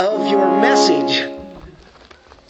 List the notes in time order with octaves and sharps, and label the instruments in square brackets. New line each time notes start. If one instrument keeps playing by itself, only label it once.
[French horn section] G#3 C#4 F4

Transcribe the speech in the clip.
of your message.